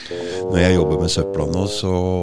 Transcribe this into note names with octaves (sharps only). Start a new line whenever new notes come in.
F2
F#2
G2
G#2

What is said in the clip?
Når jeg jobber med søpla nå, så